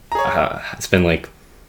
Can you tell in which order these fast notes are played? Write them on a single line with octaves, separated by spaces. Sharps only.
A#5 G#4 C#5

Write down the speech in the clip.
uh, it's been like